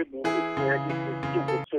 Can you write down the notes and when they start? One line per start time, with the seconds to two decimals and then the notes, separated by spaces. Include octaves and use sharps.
0.24 E3 E4 G#4
0.57 C#3
0.89 E3
1.23 C#3
1.48 A4